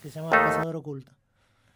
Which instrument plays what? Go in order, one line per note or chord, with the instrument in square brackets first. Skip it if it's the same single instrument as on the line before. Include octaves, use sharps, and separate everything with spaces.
[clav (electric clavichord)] D#2 D#3 A3 D#4 A4